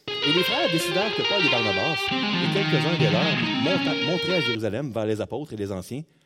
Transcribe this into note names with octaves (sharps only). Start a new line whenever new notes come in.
G#4
A#4
C5
C#5
C5
F4
G4
G#4
G#4
A#4
G4
F4
G4
C4
G#3
F3
D#3
D#3
D#3
F3
G#3
D#4
C4
C#4
C#4
A#4
A#4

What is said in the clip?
Et les frères décidèrent que Paul et Barnabas et quelques-uns des leurs monteraient à Jérusalem vers les apôtres et les anciens